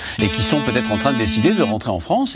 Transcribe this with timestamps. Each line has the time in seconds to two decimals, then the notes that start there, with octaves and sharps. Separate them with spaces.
0.19 A3 A4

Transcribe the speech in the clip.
et qui sont peut-être en train de décider de rentrer en France.